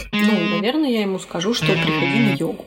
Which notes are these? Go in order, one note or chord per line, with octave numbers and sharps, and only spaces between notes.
G#3
D#3
E3
D#3
C#3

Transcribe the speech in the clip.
Ну, наверное, я ему скажу, что приходи на йогу.